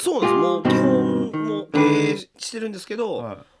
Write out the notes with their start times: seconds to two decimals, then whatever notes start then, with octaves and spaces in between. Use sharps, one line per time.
0.22 G#3 F4 G4 G#4
0.65 G2 B2 D#3 G#3 C4
1.34 D#3
1.74 D3 D#3 D4 B4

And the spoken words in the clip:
そうなんです。もう基本もう経営してるんですけど、はい